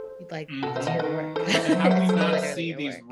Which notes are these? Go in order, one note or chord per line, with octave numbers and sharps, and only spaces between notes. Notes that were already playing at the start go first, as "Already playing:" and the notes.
Already playing: A4 C5
B2 F#4 A4
C5 E5
D#5 F#5
D#3 B4 D#5
E3 A4 C5
C5 E5
F#3 C5 E5
F#5
C5 E5
A4 C5
B4 D#5
C5 E5